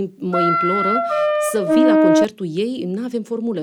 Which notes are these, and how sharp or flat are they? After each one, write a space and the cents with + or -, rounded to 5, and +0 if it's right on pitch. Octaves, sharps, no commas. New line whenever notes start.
F5 -45
D5 +40
D#4 +10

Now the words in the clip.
mă imploră să vii la concertul ei, nu avem formulă.